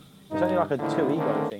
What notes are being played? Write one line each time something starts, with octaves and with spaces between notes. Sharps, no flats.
G2 D#4
A2 D3 D#3 F3 A#3 E4
D3 D#3 A3 A#3 C4 C#4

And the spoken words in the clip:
It's only like a two ego thing.